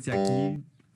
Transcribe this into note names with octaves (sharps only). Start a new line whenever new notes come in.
G2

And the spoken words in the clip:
Si aquí,